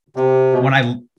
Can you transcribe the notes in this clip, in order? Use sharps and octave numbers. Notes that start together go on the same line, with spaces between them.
C3
B2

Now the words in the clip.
when I